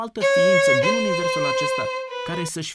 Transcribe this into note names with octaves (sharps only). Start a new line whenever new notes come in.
C#5
C5
B4